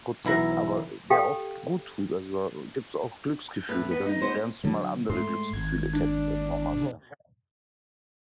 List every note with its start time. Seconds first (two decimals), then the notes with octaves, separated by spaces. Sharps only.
0.25 B1 E3 E4 A#5
1.10 G4 A4 F5 G5
3.69 A2 B4
3.91 B3
4.06 D#4
4.22 B3 C5
4.64 D3 F#3
5.10 G#2 A3 C6
5.53 G#1 G#6
5.94 D4